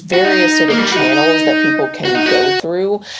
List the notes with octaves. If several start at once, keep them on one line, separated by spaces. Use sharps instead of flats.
F#4
D#4
A#3
G3
F#4
D#4
F#4
D#4
F#4